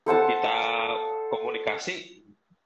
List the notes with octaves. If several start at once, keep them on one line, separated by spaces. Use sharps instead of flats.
A4 C5 F#5 A5